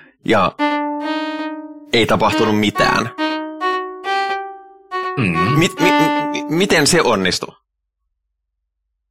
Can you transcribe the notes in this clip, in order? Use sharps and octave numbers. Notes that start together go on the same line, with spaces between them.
D4
D#4
D#4
F#4
D#4
F#4
G4
F#4
F#4
D4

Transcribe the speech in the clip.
ja ei tapahtunut mitään. Mm. Mi- mi- mi- miten se onnistuu?